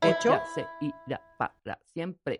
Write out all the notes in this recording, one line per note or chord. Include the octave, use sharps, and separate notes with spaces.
E4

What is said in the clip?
Ocho. Ella se irá para siempre.